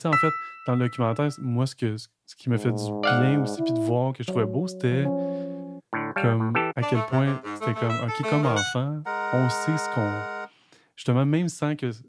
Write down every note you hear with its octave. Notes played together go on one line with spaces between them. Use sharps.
E6 B6
G#2
D5 F5 F#5
E4
F#3
F3
C#4
A2 D3
G3 C#5 F5 A5
A2
E3 G4 A4 A5
D4
A3
C3
C3
G#2
A3
A3
E5
A4
A3
D#3
F#5
G#3 A#4 F#5 A#5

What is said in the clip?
en fait, dans le documentaire, moi, ce, que, ce qui m'a fait du bien aussi, puis de voir que je trouvais beau, c'était comme à quel point c'était comme, OK, comme enfant, on sait ce qu'on justement, même sans que,